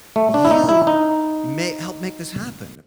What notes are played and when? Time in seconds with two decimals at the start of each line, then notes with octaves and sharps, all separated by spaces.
0.16 A3
0.34 D4
0.45 E4
0.51 D#4
0.69 E4
0.87 D#4